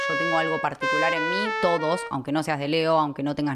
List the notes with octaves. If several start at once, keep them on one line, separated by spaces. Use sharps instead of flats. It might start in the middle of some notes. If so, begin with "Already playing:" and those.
Already playing: C#5
C5
B4
A4
A#4